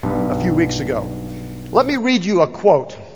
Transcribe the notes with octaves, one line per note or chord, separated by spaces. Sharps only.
B1 G2